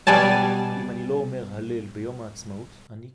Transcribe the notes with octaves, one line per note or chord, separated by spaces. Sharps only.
B2 G3 D5 G#5 A5